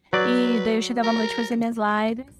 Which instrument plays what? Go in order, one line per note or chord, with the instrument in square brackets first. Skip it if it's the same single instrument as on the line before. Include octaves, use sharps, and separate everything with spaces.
[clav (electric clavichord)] F#3 D5 [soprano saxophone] B4
[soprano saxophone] A#4